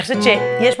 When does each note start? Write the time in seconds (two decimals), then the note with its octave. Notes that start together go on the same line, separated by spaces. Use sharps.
0.13 G#2 G#3
0.34 B2 B3